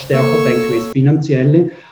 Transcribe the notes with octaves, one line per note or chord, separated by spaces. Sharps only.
A#3 A4 C#5 C#6 E6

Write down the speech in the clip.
stärker denke ich, das Finanzielle.